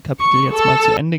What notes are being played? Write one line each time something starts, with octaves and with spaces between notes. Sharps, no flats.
C#6
A4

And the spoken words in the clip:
Kapitel jetzt mal zu Ende